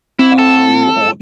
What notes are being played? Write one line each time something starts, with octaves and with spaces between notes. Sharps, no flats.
C4 E4
A4